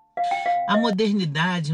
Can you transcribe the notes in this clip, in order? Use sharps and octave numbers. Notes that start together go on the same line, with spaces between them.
F5
G5
F5
D#5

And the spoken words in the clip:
A modernidade